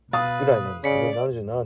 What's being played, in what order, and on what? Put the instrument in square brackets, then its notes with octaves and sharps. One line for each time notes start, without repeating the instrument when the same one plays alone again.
[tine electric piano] B2 A6 [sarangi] B4 [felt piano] F5 D#6
[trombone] C#3 [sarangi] D5 [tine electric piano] B6 C#7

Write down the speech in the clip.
ぐらいなんですよね 77.